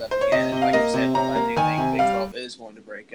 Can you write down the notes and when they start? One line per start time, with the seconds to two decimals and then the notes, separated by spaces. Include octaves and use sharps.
0.11 C5
0.21 C#5
0.32 C3 D#5
0.52 C3
0.62 F5
0.73 A#3 D#5
0.94 C3
1.15 C3 A#5
1.36 A#3
1.56 D#3 G#5
1.78 C3
1.99 G3 F5